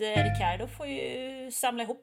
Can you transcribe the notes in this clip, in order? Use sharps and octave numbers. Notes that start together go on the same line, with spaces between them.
G1 G#2 F5 A6 D7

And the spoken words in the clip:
eh, Ricardo får ju samla ihop